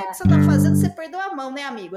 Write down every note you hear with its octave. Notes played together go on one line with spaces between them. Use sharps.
G2 D3